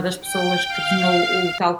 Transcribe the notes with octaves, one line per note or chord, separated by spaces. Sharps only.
G5
F5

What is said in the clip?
das pessoas que desenhou o tal